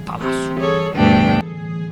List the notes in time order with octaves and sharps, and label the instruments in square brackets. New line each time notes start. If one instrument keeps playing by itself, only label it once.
[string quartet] C3
G#4 A4 C#5
D2 G2 B2 D4 G5